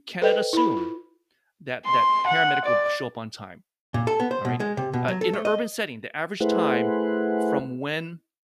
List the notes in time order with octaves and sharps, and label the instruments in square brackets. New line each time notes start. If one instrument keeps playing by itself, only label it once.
[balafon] A4 B4 C5 D#5 G5
E4 B5
F4
[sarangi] C6
F#5
D5
[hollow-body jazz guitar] A#2
A4
B3
C5
B2
G#3
C3
B2
F#3
A4
A3
D#5
[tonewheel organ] A3 E4 G#4 B4 C5 F#5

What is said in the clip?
cannot assume that that paramedic will show up on time. All right. Uh, in an urban setting, the average time from when